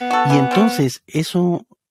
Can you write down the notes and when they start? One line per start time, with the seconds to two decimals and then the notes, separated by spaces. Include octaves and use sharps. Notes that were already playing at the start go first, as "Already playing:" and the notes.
Already playing: B3
0.11 F#4 A4
0.30 E3
0.51 G3 C4 F#4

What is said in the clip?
y entonces eso,